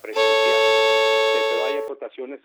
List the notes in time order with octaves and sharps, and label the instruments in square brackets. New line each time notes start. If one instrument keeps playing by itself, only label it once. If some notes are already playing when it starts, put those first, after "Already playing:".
[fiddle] A4 C#5